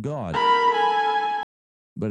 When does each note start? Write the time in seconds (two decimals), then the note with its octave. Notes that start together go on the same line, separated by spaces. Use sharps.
0.33 A#4 B5
0.71 A4 G#5